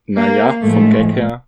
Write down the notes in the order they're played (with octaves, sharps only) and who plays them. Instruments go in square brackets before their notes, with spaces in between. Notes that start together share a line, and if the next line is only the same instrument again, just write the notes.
[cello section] A#3
A2 F3 G#3 A3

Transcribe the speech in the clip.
naja, vom Gag her,